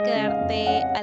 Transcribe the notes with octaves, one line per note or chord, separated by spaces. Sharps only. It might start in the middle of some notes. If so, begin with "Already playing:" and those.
Already playing: G#3 D#5
C#3
F5
F2
C#4 F#5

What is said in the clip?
quedarte a